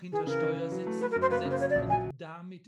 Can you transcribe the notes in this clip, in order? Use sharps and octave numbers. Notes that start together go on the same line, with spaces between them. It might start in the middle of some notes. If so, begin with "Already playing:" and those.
E3 G#4
C#3 A#4
E3
E3
F#3
A3
F#3 B4
A#4
F#2
C5
A#3 B4
C#3
C5
F#3 C#5
D5
A#1
F#3 G#5